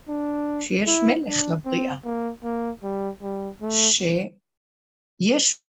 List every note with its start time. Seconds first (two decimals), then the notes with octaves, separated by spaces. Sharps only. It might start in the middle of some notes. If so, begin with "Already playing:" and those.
0.08 D4
0.87 E4
1.26 D4
1.65 C4
2.04 A#3
2.43 A#3
2.83 G3
3.22 G3
3.61 A3